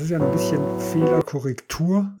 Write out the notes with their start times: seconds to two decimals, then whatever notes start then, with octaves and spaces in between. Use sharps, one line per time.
0.20 A2 F#3 B3
1.00 E3 B3 F#4